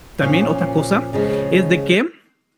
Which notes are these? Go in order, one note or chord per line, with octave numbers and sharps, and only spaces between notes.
A#2 F3 C#4 F4
C#3 F3 G#3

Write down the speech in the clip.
también otra cosa es de que